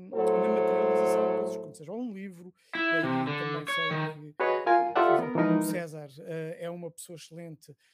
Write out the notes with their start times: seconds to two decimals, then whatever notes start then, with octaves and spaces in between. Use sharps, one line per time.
0.13 A2 F#3 A4 C5
2.75 E4
3.03 C3
3.27 D3
3.68 C#5
3.91 D#3
4.40 F#4 G#4 B4 C#5 D#5
4.66 F4 A#4 F5 G#5
4.96 F4 G4 A4 D5 E5 F#5
5.19 B3 A#4
5.35 E3 F3 G#3 D#4 A#4 B4